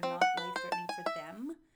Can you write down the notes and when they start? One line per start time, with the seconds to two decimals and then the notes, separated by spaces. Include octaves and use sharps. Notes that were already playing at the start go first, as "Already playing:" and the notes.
0.03 C4
0.21 F#5
0.37 B4
0.56 C5
0.72 A5
0.89 G#5
1.06 E5